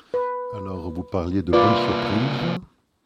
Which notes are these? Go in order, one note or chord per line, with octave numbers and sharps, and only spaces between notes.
B4
C2 A#3 F4 B4 D5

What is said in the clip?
Alors, vous parliez de bonnes surprises.